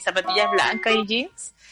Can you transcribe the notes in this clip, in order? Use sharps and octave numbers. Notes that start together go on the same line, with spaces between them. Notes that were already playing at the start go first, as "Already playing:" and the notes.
E4 F#5 C#6
D#5 F5 C#6
F#4 G#5 C7
G4 G#4 G5 D#6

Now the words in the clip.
zapatillas blancas y jeans.